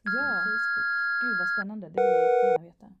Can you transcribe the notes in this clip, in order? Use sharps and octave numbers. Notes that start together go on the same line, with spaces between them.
F6 G#6
A#4 B4 F#5